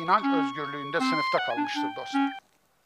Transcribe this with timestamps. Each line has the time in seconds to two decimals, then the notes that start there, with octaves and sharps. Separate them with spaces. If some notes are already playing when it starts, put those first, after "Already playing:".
Already playing: C#6
0.24 C#4
1.00 C4 C6
1.38 F#5
1.50 G#5
1.57 D4
1.63 G#5
1.76 D4 G5
2.14 C#4